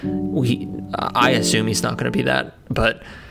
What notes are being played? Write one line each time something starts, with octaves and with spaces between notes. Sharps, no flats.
G2 D3 F#3
F3 A3 D4 G4